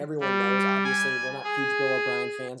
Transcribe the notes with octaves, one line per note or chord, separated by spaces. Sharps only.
G3
G#5
G#4